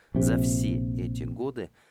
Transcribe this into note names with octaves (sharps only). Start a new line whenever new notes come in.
A#1 C3